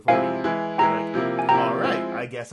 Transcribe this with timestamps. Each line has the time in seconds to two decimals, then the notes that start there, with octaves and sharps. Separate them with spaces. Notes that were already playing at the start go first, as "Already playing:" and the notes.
0.08 C3 F3 G#3 C4 E4 F5 G#5
0.44 E3 G#3 E4
0.78 E3 G#3 E4 G5 A#5
1.14 C3 F3 A#3 E4
1.39 G#5
1.49 C3 F3 A#3 E4 G5 A#5
1.84 F3 G#3 C4 E4